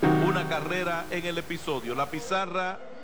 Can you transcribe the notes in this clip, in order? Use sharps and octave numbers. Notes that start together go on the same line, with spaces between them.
C3 D#3 F#3 F#4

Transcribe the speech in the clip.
una carrera en el episodio. La pizarra